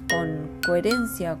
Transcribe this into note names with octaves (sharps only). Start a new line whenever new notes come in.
G#4 B4 F5 A#6
F#6
F6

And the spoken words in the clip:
con coherencia